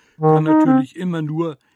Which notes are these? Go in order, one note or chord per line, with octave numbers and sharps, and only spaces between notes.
D#3
D#4
C4